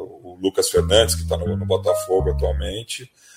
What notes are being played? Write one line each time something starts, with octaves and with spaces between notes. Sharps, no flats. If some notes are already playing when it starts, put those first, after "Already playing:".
E2
G2
D#5
C#2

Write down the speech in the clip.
o Lucas Fernandes, que está no, no, Botafogo atualmente.